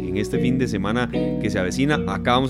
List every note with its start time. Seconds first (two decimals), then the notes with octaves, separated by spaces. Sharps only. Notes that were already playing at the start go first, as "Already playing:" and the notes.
Already playing: B2 F#3 D4 F#4
0.33 D3 F3 A#3
1.13 D3 F#3 B3 D#4
1.93 F#2 F3 A#3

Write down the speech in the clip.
en este fin de semana que se avecina. Acá vamos